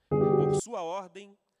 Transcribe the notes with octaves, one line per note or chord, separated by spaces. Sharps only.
D3 G3 B3 G#4
G4
F#4
G4